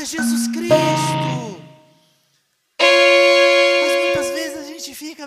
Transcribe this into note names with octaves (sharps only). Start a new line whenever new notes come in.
A#3
C#3 E3 D#4 D#5
F4 C#5